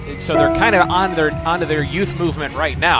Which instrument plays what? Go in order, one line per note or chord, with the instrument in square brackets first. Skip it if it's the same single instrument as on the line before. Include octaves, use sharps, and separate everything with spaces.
[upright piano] E4 E5 F#5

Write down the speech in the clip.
And so they're kind of on their onto their youth movement right now.